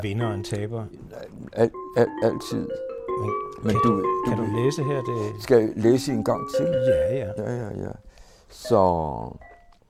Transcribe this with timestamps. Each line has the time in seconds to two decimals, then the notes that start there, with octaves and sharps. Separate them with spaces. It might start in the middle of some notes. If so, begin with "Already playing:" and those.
0.21 F4
1.74 F#4
2.07 D#4
2.18 F4
2.29 F#4
2.40 G#4
2.51 A#4
2.70 C5
2.89 A#4
3.08 F#4
3.28 G#4
3.66 A#4
3.75 G#4
3.84 A#4
4.04 F#4
4.23 D#4
4.43 D#4
4.53 F#4
4.62 F4
4.81 F#4
4.93 F4
5.05 F#4
5.58 F4
5.83 C#4
6.09 C#4
6.35 G#4
6.54 C5
6.73 C5
6.87 C5
6.92 C#5
8.65 D#5
9.41 F5